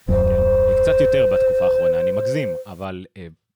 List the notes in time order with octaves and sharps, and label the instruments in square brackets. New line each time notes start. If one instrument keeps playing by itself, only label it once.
[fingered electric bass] D#1 F#2 [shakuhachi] C5